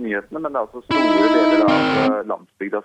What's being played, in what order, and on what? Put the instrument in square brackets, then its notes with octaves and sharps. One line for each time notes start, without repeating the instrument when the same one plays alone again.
[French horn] D#4 [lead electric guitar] E4 E5
[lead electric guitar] C4 A#4